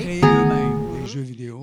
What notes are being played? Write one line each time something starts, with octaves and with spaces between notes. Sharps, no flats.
D3 D#3 A3 B3 G#4 A#5